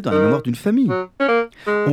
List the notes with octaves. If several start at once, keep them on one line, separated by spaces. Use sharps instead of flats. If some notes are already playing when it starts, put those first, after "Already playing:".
D#3
F#3
C#4
A#3
G#3